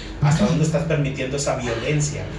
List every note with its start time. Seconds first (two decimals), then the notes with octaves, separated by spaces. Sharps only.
0.22 D3
0.31 E3
0.40 G#3
0.50 E3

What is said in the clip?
Hasta dónde estás permitiendo esa violencia.